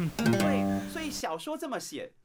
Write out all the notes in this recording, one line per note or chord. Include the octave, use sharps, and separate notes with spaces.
A#3
A#2
G3
G2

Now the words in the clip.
对，所以小说这么写。